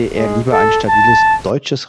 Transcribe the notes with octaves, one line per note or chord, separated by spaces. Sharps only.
G#3
A4
A5